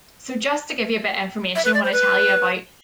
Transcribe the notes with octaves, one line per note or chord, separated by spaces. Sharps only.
E5
B4
D5
C5
B4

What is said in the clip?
so just to give you a bit of information I want to tell you about